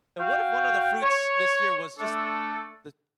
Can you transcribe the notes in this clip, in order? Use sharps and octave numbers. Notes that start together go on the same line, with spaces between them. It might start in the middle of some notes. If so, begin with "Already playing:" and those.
F#4 F5 G5
C#5
A3 D4 A4